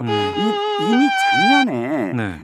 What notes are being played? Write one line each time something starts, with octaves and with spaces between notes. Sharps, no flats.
G#4
G#4
G5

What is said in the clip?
음. 이, 이미 작년에 네.